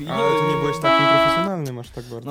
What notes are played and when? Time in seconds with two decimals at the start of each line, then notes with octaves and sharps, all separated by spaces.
0.11 A#4 C#5
0.84 C#4 E4 E5